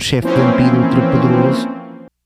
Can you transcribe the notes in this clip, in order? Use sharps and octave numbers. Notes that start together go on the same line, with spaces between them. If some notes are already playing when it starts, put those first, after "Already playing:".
E3 F3 A#3 C4 C#4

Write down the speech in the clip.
chefe vampiro ultra poderoso.